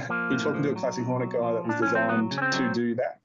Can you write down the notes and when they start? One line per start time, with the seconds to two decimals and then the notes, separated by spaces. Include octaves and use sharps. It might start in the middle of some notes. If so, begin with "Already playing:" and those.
0.09 F3 A#3
0.32 A2
0.54 F3
0.76 F#3
0.98 B2
1.20 F#3
1.42 F3
1.64 A#2 D4
1.82 F3 C#4
1.95 C4
2.09 F#3 B3
2.31 C#3
2.38 C#4
2.42 C4
2.53 F#3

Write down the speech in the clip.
you're talking to a classic Hornet guy that was designed to do that.